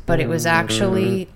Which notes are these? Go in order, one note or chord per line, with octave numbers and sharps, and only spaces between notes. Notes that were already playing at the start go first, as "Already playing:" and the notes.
C3
A#2
A2
A2
A#2
A2
A#2